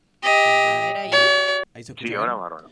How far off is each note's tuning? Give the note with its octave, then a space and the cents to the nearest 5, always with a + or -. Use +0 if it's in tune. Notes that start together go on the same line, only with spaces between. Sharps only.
G4 +30 D#5 +20
F#4 +0 C#5 +45